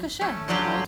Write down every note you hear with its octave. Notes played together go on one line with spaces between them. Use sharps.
A3 C#4
D3 F#3 C#4 F4 G4 G5